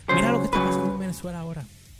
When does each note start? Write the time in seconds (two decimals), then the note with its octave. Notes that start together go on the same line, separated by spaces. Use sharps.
0.09 C#2 C#3 F#3 C5
0.53 C#3 F#3 B4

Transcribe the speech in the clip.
Mira lo que está pasando en Venezuela ahora.